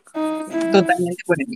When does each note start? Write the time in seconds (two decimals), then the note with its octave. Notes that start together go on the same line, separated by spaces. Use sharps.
0.16 D#4
0.52 E4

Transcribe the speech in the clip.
Totalmente por